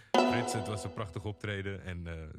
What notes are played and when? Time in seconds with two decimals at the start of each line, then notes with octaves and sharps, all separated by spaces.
0.14 B3 E5